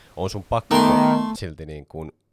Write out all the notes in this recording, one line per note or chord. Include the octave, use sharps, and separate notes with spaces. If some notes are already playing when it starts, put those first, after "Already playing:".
D#3 A3 B3 G4 A#4 B4 C6